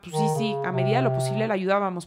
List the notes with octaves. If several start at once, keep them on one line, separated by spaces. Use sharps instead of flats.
D#3
C#3
C3